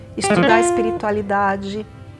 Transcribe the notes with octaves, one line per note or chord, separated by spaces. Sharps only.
G4
G#3
F3
C#4
F4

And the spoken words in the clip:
estudar a espiritualidade,